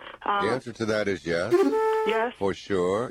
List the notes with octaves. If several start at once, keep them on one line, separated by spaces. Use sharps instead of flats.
F4
G4
C#4
A4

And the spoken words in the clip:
Um, the answer to that is yes. Yes. For sure.